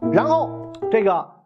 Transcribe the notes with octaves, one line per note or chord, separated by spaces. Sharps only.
A#2 A#3 E4
G4